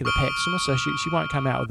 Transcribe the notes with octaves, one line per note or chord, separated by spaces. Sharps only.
C#6 D#6 F6 D7 G7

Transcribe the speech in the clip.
of the pack swimmer. So she, she won't come out with